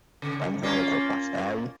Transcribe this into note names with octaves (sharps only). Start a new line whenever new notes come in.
C#3
A#3 C#4 F4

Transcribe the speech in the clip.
បញ្ហារដ្ឋបស្រាយ